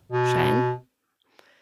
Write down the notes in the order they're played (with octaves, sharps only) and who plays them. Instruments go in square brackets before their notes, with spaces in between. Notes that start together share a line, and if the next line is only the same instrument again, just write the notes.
[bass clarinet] B2